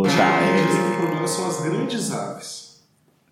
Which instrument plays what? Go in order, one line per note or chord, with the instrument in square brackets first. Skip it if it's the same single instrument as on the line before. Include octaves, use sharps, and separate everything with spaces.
[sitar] A#2 C#3 F3